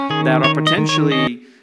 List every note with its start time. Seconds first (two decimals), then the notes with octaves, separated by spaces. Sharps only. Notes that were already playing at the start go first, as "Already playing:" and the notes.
Already playing: C#4
0.10 D#3 G#4
0.44 D#3 C#5
0.67 D#5
0.78 D#3
0.89 C#5
1.11 C#4 D#5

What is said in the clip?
that are potentially